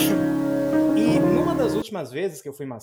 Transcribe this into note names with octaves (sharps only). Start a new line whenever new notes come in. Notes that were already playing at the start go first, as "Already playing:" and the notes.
Already playing: C#2 C#3 F3 C#4 D#4
D#4
C#4
D#2 C#3 F3 D#4
C#4
F4